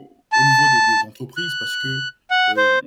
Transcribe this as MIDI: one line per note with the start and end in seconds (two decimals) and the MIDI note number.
0.32 1.00 81
1.37 2.08 90
2.31 2.51 78
2.57 2.79 72